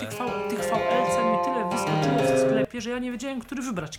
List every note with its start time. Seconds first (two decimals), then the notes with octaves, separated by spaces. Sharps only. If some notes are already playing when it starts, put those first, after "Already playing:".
0.11 G#3
0.27 G3
0.58 F3
0.74 F3
0.91 G3
1.07 F3
1.71 G3
1.87 D#3
2.02 C#3
2.18 C3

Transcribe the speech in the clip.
tych, v, tych VLC mi tyle wyskoczyło w sklepie, że ja nie wiedziałem, który wybrać